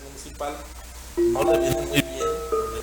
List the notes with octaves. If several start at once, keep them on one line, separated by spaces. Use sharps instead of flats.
F4
G5
E5
A#4
A4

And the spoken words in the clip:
municipal, no le viene muy bien el